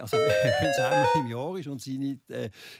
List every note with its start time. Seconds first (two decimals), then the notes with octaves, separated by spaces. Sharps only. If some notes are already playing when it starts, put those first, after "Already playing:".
0.12 A4 D#5 F5
0.30 C5
0.47 D5
0.53 F#5
0.64 C#5 F5
0.78 C5 F#5
0.91 C5 G#5
1.04 B4 A#5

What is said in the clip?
Also, wenn es einmal im Jahr ist und sie nicht äh,